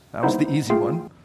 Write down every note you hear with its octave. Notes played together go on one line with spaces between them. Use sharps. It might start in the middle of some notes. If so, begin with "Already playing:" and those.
G3 A#3 B3 D#4 E4 C5
A3 F4 G#4 F5 G5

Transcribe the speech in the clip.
That was the easy one.